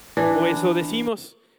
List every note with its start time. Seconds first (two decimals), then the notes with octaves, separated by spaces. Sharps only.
0.17 E3 D4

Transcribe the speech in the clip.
O eso decimos.